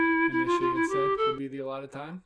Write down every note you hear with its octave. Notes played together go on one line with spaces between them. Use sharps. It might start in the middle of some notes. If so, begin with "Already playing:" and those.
Already playing: E4
E4
F4
F4
E4
G4
A4